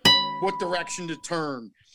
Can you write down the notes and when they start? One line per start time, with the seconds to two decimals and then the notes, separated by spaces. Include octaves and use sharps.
0.05 B5